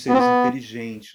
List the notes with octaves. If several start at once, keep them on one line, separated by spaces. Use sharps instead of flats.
B3
C4
B3